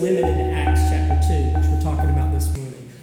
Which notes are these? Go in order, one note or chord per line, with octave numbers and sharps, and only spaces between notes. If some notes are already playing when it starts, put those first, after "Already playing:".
Already playing: F#4 B4
D#2
D#2
D#2
D#2
D#2